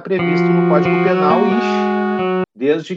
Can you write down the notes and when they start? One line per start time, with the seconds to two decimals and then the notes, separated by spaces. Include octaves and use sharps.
0.19 F3 F#4
0.85 F3
1.07 F#3
1.30 A#3
1.52 G#3
2.19 F#3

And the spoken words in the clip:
previsto no Código Penal, ixi, desde